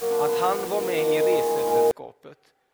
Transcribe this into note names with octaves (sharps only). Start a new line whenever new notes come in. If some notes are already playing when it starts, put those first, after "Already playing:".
Already playing: F#3 A#3
D3 D4
D3 B3
F3
A#3
D3
D#3 D4
G#3 D#4
D#3 D#4 F4
G#3 G#4
A#2 A#4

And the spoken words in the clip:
att han var med i resesällskapet